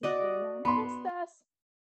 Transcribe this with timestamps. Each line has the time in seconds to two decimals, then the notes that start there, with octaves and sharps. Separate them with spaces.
0.03 F#4 D5 D#5
0.65 B3 B5 C6